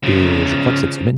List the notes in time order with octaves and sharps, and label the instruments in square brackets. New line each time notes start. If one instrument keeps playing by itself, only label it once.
[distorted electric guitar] C#3 F3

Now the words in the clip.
et je crois que cette semaine,